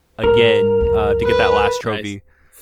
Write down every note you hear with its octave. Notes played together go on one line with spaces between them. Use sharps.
G#2 A#4
C#2 F#2
B4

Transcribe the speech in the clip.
again uh, to get that last trophy.